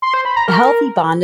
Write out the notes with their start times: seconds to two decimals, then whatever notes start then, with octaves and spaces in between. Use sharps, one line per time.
0.02 C6
0.14 C5
0.25 B5
0.36 A#5
0.48 A#4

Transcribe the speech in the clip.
A healthy bond